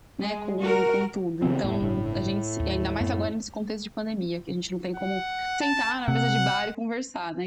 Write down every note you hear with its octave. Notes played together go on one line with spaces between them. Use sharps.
G#3
F#4 A#4
C#3 E3 B3 C4
E1 A2 A3 B3
G1 C#3 D4
D#2
F#2 A3 B3
F#5
A5
C3 F#5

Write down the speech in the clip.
né, com, com tudo. Então, a gente, ainda mais agora nesse contexto de pandemia, que a gente não tem como sentar na mesa de bar e conversar, né?